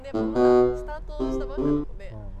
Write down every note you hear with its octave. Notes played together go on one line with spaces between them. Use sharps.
A2
B2
C3
C3
D3